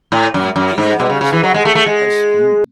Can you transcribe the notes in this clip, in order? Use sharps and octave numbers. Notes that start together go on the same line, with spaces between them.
A2
F#2
F#2
G#2
B2
C#3
C#3
E3
F#3
G#3
A3
A3
G#3